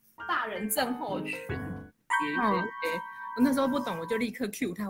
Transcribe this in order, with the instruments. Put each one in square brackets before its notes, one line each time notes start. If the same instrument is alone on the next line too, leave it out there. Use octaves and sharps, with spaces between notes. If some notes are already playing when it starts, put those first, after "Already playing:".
[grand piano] A#5 D6 F6 G6
A3 G6 C7 D7
F#5 G#5 A5 D#6
D#3 G#3 A3 C4 D#4
A#4 C5 B6
G1 D2 C4 F#6 G#6 C#7
[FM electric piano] A#5 B5 C#6 G6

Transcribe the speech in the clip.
大人症候群。嗯，我那时候不懂，我就立刻 Q 他。